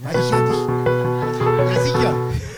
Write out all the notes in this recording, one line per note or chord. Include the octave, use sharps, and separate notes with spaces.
B2 B4
B2 A4
B2 G#4
B2
B2 B4
B2
B2 A4
B2 G#4
A4
B2 C#5
B2 B4
B2 A4
B2